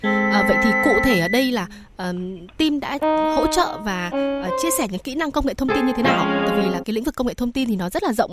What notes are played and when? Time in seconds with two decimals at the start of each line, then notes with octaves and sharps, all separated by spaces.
0.04 G#3 C4 A4 B6
3.01 D#4
4.12 C#4
4.49 C5
5.68 C4 G#4 A4
6.04 F3 G#3 C4 C#4 F5